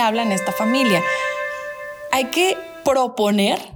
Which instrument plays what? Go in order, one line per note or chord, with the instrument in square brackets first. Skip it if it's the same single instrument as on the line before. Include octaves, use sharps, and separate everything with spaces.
[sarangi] C5 [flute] D5
[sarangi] E4